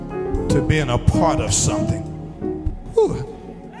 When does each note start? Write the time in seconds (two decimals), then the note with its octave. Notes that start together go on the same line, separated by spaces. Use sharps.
0.13 F#4
0.25 G4
0.37 A4
0.50 D#2 D#3 B4
1.14 D#2 D#3 D#4
1.69 D#4
1.78 D#2 D#3 E4
2.41 D#2 D#3 F#4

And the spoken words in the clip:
to being a part of something. Whew.